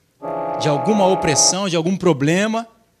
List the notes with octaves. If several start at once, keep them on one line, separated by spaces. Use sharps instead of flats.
C#3 E3 F3 C#4 D4 G#4